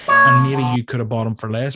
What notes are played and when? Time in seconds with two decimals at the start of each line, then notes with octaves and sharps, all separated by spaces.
0.08 A#2 F3 C#5
0.53 D3 F3